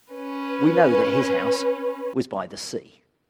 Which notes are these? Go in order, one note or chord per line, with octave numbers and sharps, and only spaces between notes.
C#4 B4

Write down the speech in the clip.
We know that his house was by the sea.